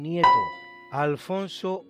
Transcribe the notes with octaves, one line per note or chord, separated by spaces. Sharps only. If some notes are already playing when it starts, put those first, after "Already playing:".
B5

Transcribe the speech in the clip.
nieto, Alfonso